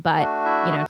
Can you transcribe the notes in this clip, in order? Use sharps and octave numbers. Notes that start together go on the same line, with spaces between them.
A3 D4 F#4
E4 E5
D#5